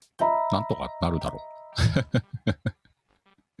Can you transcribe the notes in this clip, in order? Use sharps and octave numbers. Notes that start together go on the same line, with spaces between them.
D#5 E5 A#5 B5